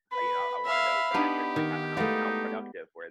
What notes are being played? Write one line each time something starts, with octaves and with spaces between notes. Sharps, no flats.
B4 B5
E5 F5
B3 D4 D#4 G4
D#3
G#3 A3 B3 D#4 E4 D5 F5